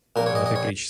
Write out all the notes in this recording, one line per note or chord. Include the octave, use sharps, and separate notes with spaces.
A#1 A#2 A#4
C#5
D#5
D#5
C#5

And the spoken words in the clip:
в этой притче.